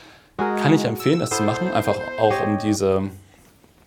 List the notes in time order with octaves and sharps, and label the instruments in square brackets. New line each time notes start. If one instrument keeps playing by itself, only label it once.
[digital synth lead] G#3 [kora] F#4 G#4 A#4
[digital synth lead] E6
[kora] B3 E4 A4 [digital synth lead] C5
[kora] G4 C#5 D#5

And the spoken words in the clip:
Kann ich empfehlen, das zu machen, einfach auch um diese,